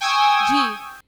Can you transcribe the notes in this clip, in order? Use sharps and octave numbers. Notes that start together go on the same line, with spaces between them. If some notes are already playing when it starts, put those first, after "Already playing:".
G5 G#5 C#6 D#6 E6 G#6